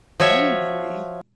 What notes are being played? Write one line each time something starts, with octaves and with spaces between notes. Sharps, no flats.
F3 F#4 C#5 E5